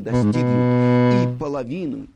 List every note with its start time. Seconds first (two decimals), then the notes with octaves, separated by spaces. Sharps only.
0.11 B2
0.23 G#2
0.33 B2